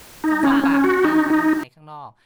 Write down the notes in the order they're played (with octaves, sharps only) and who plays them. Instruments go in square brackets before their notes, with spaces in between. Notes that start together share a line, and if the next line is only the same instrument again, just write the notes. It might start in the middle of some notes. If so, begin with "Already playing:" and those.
[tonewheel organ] D#4
C#4
C#4
F#4
D#4
D#4